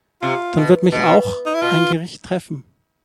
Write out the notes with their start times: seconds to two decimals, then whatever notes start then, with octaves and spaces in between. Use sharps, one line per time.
0.22 C3 F4
0.57 B2
0.92 B2
1.46 D#4
1.55 E4
1.62 B2 F4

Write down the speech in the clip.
dann wird mich auch ein Gericht treffen.